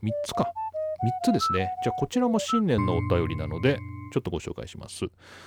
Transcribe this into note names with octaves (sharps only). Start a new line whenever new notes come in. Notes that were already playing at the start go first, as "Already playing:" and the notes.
D5
F5
A5
D#5
F#5
F5
E6
F#5
F#5
B4
D5
E6
F#2 A#2 D4 C6 C7 C#7